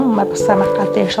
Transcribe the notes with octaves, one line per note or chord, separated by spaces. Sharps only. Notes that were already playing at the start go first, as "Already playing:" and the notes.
Already playing: D3 G3 A4
D3 G3 B4
D5
B4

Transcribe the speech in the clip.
não vai precisar marcar texto,